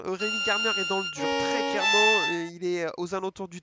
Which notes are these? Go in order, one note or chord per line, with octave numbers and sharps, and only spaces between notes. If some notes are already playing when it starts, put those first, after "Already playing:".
F6
C#4 A#4
E5 A5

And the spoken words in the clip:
Euh, Rémi Garner est dans le dur très clairement, Euh, il est aux alentours du